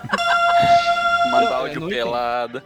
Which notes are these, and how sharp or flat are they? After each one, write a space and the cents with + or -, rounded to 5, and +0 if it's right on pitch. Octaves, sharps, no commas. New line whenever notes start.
F5 -20